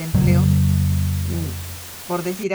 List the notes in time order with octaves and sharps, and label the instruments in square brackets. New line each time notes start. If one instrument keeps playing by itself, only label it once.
[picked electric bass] F2 C#3 F#3 A#3